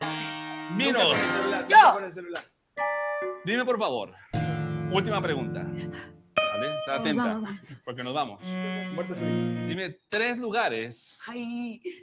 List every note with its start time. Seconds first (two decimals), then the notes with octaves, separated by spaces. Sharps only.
0.01 D#3 A#3 D#4
1.08 G2 F3 C4
2.78 D5 G#5 A#5 B6
3.22 F#4
4.34 F2 A2 D3 D#3 F3 F5
6.38 D#5
8.42 F#3
9.14 A#2 F3 D#4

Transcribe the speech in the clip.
Nunca con el Miros, celular, Yo. con el celular. dime por favor, última pregunta. ¿Sale? Está Vamos, atenta, vamos, vamos. porque nos vamos. Muerte súbita. Dime tres lugares Ay,